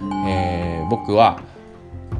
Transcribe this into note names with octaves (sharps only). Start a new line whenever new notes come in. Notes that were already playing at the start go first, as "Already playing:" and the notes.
Already playing: G3 D4 C6
G#5
G#5
G5